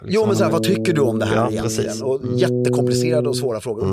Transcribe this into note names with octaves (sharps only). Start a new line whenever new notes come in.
A2
B2